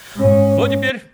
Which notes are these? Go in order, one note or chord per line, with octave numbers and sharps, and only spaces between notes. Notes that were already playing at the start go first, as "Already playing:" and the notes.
G#2 C#4